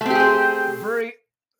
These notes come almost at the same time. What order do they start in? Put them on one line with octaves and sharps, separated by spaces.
A3 C4 G4 G#4 C5